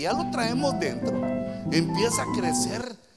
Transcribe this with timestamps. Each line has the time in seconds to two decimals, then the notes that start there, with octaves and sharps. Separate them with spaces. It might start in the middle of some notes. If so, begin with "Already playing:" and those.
0.08 B2 G3 G5
0.40 A2 E3 G3
0.59 F#5
0.71 A2 G3 E5
0.86 D5
1.02 B2 G3 C5
1.13 C5
1.23 E5
1.34 A2 G3
1.65 C3 E3 G3
1.89 A5
1.96 A2 F#3 B5
2.12 C6
2.27 F#3 B5
2.32 B2
2.43 G5
2.59 A2 F#3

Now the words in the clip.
ya lo traemos dentro empieza a crecer